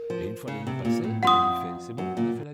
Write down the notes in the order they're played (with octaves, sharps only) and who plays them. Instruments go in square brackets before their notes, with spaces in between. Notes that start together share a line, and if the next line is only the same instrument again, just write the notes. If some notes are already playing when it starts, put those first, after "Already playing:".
Already playing: [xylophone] A#4
[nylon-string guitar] F3
C#3
C3
A#2
A2
[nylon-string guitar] F2 [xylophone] F#5 C6 D#6
[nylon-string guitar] F#2
A#2